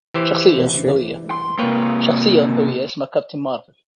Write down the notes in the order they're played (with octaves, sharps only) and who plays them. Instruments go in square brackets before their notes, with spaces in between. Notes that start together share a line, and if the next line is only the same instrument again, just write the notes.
[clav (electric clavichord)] E3 G4 C5
[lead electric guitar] C6
[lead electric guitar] C3 A#3 [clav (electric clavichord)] B4 C#5 G5